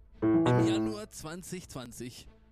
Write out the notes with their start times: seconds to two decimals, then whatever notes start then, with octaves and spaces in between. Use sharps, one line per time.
0.22 A2
0.34 E3
0.46 B2
0.57 A2